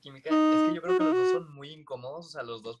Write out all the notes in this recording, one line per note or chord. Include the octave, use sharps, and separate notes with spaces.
D#4
F#4
D#4
F#4